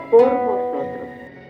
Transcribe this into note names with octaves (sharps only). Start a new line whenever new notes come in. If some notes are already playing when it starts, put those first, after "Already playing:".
Already playing: E4
B3